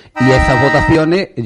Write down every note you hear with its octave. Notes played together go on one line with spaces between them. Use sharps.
D#4 G5 A#5 B5 E6